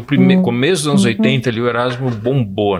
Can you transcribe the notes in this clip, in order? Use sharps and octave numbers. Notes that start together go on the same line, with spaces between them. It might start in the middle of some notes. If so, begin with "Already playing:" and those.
F#3
G3
A3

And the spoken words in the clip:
Prime- começo dos anos 80 ali o Erasmo bombou,